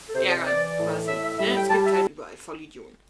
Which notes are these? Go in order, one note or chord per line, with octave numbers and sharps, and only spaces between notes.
A4
C3 C5
D5
E3 D5
A2
A2 E5
E5
G3 E5
G5
G3 A5
E5